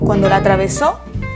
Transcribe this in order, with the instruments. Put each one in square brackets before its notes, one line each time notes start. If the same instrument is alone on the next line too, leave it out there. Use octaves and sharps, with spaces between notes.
[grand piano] F2 C3 D#3 G3 A#3